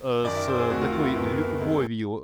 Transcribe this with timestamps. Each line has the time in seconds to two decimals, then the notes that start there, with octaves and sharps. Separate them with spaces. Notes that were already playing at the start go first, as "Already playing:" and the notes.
0.24 F#2 D#3 D5
0.36 E5
0.48 C5
0.59 G#4
0.70 D2 C3 D#3 F#4
0.81 F4
0.93 F4
1.03 E4
1.15 F#2 D#3 B3
1.27 A#3
1.38 A#3
1.49 A3
1.60 C3 D#3 G#3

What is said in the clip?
э, с такой любовью